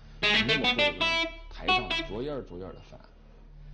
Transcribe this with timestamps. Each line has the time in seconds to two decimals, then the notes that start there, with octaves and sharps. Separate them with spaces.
0.24 G#3
0.34 A3
0.49 A3
0.64 B3
0.79 D4
1.02 E4
1.69 F#4
1.91 E4